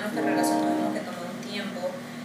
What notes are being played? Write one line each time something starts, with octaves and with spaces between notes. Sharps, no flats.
C#3 A#3 D#4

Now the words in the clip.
nuestra relación tuvimos que tomar un tiempo